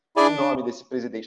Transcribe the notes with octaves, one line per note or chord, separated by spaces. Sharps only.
D4 E4 G#4 D5 G#5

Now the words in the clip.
em nome desse presidente.